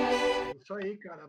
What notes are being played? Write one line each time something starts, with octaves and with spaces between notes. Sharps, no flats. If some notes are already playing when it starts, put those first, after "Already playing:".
Already playing: B3 D4 G4
B4